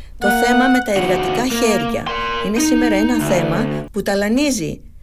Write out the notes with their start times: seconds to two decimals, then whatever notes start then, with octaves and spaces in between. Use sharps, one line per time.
0.22 A#3 F#5
0.96 D#2 F#4
1.52 A#3
2.07 A#4 C6
2.58 D#4
3.20 D2